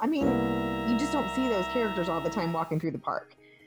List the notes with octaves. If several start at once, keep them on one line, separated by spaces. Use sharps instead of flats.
C2 A#3 B3 E5 A#5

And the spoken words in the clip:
I mean, you just don't see those characters all the time walking through the park.